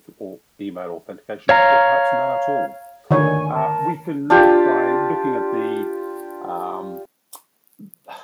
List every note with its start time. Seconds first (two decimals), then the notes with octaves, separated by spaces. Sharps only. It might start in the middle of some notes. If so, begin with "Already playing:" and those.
1.49 C#5 F5 A#5
3.11 D3 D#3 C#5 G#5 C#6
3.53 A#4 A5
4.30 D4 F4 G4